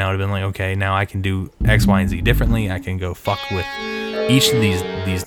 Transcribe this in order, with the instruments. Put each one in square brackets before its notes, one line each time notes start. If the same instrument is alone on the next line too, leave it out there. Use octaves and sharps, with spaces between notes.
[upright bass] A#1
G3
C#4
G1
C#4
[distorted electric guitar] C#4
[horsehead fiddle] A3 G4
[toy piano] A4 B4 D#5
[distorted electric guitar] F#2 [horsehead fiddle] C#4 D4 [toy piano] A4 C#6
[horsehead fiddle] G4 A#4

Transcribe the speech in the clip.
I would have been like, okay, now I can do X, Y, and Z differently. I can go fuck with each of these these